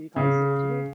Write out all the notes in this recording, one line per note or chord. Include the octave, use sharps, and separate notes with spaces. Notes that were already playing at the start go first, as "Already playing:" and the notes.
C#3